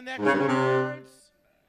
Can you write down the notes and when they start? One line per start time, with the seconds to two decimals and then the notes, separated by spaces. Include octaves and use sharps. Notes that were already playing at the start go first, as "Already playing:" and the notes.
0.18 G#2
0.25 C#3
0.33 G2
0.40 C#3
0.47 C3